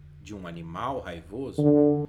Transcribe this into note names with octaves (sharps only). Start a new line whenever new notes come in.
D3